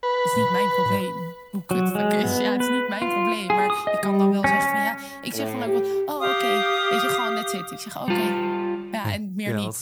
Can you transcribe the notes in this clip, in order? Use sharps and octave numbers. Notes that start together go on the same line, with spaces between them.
B4
F#3
G#3
B3
B4
F4
G#4
D#6
D#5
G3
C#4
A2
G4
G4 F5 D#6
G3 F4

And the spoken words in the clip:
is niet mijn probleem. Hoe kut het ook is. Ja. het is niet mijn probleem. Maar je kan dan wel zeggen van ja, ik zeg dan ook wel, oh oké, weet je, gewoon that's it. Ik zeg oké. Ja, en meer Ja, niet.